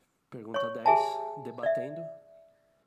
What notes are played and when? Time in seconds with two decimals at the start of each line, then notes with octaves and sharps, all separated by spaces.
0.54 C#5 C#6
0.86 G4 G#4 E5 G#5 A5
1.63 D5 E5